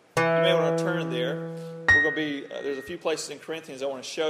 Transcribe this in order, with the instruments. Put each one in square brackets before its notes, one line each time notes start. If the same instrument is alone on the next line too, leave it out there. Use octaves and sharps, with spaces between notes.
[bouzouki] E3
[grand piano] A#6